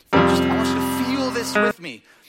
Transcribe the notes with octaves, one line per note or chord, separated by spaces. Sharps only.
F2 C3 F3 G3
G#3